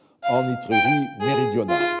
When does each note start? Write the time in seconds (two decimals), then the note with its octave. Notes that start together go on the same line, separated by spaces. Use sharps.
0.23 F5
0.72 G5
1.20 G#4
1.69 F4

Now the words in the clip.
en Itrurie méridionale.